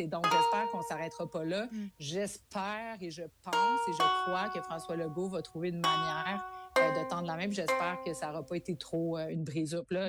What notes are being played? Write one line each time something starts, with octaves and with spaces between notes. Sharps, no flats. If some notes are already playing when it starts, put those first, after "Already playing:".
G#4
A#4
A#4
F#4
F#4
C4
C4